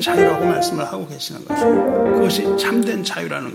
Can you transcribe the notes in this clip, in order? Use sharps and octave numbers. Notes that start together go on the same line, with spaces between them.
F4
G4
F4
F4
D4
A#3
G3
C4
A#3
G3
A#3
G3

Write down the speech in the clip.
자유라고 말씀을 하고 계시는 것이에요. 그것이 참된 자유라는